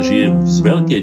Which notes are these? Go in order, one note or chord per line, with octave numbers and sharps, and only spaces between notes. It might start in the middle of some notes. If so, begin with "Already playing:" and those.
Already playing: C4
F3
E3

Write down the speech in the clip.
žije z veľkej